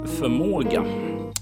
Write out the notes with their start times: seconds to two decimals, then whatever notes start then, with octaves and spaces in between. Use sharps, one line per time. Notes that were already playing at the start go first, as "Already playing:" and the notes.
Already playing: D#4
0.09 E3
0.21 D#4
0.33 E3
0.55 E3 G#3
0.65 A#3
0.74 G2 G#3
1.03 E3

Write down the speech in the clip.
förmåga